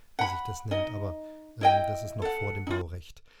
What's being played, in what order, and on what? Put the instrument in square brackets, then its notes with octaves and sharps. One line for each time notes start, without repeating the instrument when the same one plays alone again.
[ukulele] F#5 B5
D#4 D#5
E4 D#5 G5
A4 F#5
D#4 F4